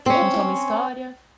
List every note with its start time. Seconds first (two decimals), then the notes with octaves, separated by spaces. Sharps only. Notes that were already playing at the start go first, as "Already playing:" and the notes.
0.06 C4 C#4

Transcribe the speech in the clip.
Quer Eu contar quero. uma história?